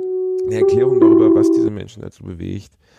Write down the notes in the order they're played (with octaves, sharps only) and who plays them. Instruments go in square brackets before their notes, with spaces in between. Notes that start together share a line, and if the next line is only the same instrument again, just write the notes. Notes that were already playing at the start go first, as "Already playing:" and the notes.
Already playing: [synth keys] F#4
G4
F#4
E4